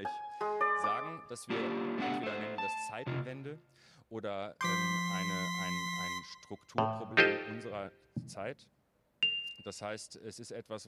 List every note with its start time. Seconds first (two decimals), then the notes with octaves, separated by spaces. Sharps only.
0.05 G#5
0.41 G#3
0.61 D5
0.84 D6
1.50 A#3 D4 F4 G4
1.98 A3 B3 D4 G4 F#5
2.23 A3 C5
2.58 A5
3.07 C3 F4
4.61 F3 C6 D6 G6 B6
6.78 A2
7.17 D#4 F4 G4 A4 C5 D#5
9.23 F7